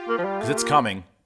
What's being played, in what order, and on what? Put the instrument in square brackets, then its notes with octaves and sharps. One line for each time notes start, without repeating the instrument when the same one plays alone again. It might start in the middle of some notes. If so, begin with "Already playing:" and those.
Already playing: [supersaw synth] F4 G4
[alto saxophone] A#3
F3
G3
A3
A#3